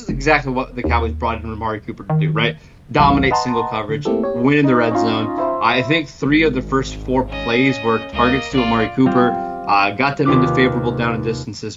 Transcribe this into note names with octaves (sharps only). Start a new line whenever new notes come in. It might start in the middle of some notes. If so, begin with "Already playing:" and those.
F1
D#2
D#3
A1 D2 C#3 E3 G3 F5
B4 D#5 F#5 A5 A#5 C6
D3
A3 A#3 C4 E4 G4 A4
G4 C#5
D#4
C#4 D#4 F4
E4 C5
G#1
C#4 D#5
C#2 A#3 D#5
A#1 F4 D5
G3 C4 F4 F5
D#2 C3 F4 B4 D6 F#6